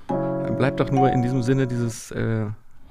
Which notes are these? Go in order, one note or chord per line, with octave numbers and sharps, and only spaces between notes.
C#3 F#3 C#4 E4 G#5
F#5